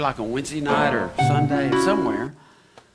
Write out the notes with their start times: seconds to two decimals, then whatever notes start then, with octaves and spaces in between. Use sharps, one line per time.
0.68 A#2 F#3 A3 C5 G5 A5
1.18 A#2 C#3 G4 F#5
1.50 C#4 F4
1.72 E4 F#4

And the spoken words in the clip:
like on Wednesday night or Sunday or somewhere.